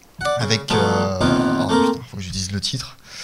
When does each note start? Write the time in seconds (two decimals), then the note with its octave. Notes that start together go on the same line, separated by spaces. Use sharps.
0.21 D5 F#5
0.41 C#3
0.70 B2 F3 F#3 A3 B3
1.21 A#1 F2 D#3 E3 B3 F4
1.69 A3 A#3 C4 A#4